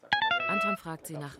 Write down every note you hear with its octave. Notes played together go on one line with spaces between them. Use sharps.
G#5
A5
F5
E5